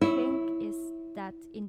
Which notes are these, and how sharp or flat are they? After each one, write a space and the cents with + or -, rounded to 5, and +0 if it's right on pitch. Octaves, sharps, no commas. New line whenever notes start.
E4 +0 C#5 -10 E5 -35